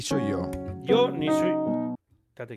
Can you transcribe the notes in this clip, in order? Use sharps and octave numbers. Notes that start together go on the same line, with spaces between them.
C#3 F#3 C#4
C#3 F#3 B3
D#4
B2 F#3